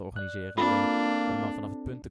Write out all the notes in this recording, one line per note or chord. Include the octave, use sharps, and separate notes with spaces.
D5 F#6
A#3 C4 D4 F4 A4